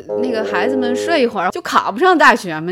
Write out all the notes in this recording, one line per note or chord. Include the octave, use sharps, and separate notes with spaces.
G#2
F2
G2
G#2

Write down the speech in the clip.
那个孩子们睡一会儿，就考不上大学嘛。